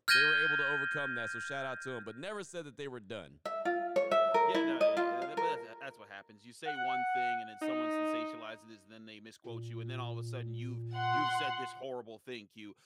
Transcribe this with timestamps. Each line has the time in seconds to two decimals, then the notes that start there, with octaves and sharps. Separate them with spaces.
0.08 F6 G6 G#6 A#6 D#7 G7
3.45 E5
3.65 F4
3.96 C#5
4.11 E5
4.34 A#4
4.54 E4
4.81 D#5
4.97 F4
5.22 F5
5.37 A#4
6.66 F#5
7.62 D#4
9.46 A#2
10.96 F#5 C6